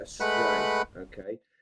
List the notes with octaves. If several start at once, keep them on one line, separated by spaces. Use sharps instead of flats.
G#3 A3 B4 F#5 B5 F#6